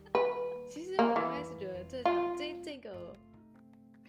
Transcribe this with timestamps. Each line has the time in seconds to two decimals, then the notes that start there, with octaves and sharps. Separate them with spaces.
0.15 B4
0.99 A#3
1.16 E3
2.05 F4